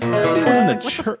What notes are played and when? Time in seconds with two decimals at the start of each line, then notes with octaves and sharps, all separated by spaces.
0.02 A#2
0.13 G#3
0.24 E3
0.35 G#3
0.46 B3